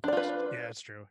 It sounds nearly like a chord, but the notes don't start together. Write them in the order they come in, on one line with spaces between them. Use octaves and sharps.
D4 D5 F4 B4